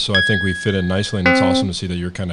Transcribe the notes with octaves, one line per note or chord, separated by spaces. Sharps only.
G#6
C4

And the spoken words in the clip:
So I think we fit in nicely, and it's awesome to see that you're kind